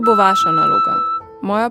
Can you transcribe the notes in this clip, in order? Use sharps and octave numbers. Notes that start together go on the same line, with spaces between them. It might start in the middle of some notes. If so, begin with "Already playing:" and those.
E6